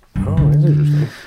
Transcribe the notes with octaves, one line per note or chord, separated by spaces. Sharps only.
G2
D3